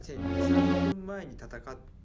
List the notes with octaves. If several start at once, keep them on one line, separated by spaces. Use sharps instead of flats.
F2 C#4